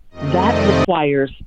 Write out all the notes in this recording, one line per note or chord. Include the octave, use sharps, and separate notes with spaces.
F2 C3 D#3 A3 C4 D#5
D5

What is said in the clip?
that requires